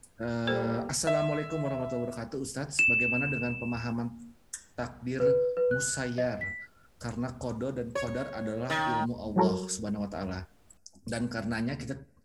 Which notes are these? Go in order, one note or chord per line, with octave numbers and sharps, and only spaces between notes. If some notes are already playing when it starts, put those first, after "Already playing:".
G3 A#3 A4 C5
E5
E7
B4
B4
F#6
D#5
B6
C#5
D#3
F#3 G3 F#4 A4 A#4 C#5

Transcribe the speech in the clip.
uh, Assalamualaikum warahmatullahi wabarakatuh Ustaz. Bagaimana dengan pemahaman takdir musayyar? Karena kodo dan kodar adalah ilmu Allah subhanahu wa ta'ala. Dan karenanya kita